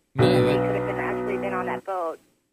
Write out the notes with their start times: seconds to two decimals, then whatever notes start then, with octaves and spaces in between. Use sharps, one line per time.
0.19 B1 B2 F#3 B3 D4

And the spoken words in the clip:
No, that they could have been actually been on that boat